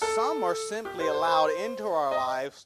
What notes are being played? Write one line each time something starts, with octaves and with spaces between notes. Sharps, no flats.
A4
G4
C5
C5
C5
D#5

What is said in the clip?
some are simply allowed into our lives